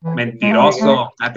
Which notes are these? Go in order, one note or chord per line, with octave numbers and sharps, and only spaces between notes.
E3
G#3
A3
G#3
A3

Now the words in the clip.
Fighter. Mentiroso.